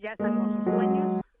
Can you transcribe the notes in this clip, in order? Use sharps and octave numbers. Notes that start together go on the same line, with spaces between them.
G#3 A#3
F#3 G#3